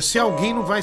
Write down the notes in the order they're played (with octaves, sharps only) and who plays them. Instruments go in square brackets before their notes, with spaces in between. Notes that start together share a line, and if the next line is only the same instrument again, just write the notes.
[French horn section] C4 D#4 D#5 [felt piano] C#5 [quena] B5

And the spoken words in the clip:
se alguém não vai